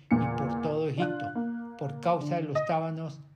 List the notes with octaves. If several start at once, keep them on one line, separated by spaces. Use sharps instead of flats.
E2 A#2 C#7
D4 F4 F#6
A#3
D3
D#5